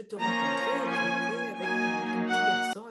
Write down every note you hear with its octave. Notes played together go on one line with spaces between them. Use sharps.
F3 A#3 C#4 A#5
G#5
F#3 A#3 D#4 G#5
F#5